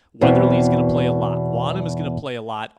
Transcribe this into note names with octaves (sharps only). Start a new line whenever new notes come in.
E2 B2 C4